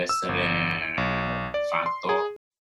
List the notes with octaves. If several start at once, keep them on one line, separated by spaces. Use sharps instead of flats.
E6
G1
B1
D5
C6
G#4